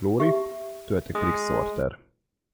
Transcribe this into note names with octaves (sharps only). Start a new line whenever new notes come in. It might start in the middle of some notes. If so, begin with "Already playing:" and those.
G4 E5
G#3 D#6